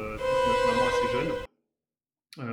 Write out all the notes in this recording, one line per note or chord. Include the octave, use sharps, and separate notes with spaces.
B4 C5